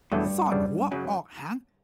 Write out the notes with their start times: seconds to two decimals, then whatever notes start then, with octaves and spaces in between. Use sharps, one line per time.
0.12 E2 G2 B2 F#3 A3 D4
0.51 E2 C#3 G3 B3 D4
0.91 F#2 C#3 F#3 C#4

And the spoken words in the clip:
ซ่อนหัวออกหาง